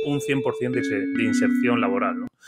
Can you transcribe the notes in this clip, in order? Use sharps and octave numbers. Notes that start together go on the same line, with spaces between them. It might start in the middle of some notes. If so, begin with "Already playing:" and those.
Already playing: A4
C#4
B3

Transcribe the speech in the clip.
un 100% de, inserción laboral.